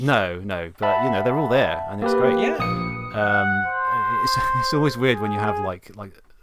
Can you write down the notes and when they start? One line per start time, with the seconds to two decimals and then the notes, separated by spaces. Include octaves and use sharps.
0.82 E5 F#5 A5 B5
2.02 A#3 G4 B4
2.59 A#1 D#6 C#7
3.20 F#5
3.65 C5
5.12 G#4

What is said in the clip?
No, no, but you know they're all there, and it's great Yeah, um, it's it's always weird when you have like like